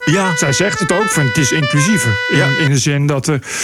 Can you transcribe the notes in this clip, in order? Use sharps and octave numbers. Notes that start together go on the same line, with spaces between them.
B4
A4
B4
A4
G4
A4
B4
D5
C5
B4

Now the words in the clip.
Ja. Zij zegt het ook, van het is inclusiever. In, ja. in de zin dat er